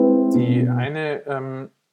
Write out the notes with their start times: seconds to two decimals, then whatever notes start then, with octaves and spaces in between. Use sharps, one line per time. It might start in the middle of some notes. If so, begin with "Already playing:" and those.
Already playing: G#3 C4 E4 B4
0.34 B2